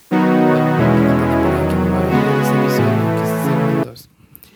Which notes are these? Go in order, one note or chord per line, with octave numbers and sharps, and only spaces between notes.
D#3 F#3 B3 D#4 F#4
E2 B2 G#3 C#4 E4
E2 D#3 F#3
C#3 G#3 B3 F#4
A2 E3 A3
C#3 E3 A3